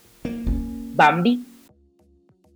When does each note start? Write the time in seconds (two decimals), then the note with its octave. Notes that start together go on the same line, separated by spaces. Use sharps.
0.25 A#3
0.47 C#4